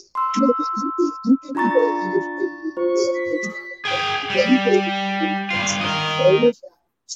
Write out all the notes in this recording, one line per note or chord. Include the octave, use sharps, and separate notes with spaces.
C6 E6
D4 F4 A#5 C#6 A6
F4 C5 C#6
B6
G#4 G5
G3
G2 F4
A#4 D#5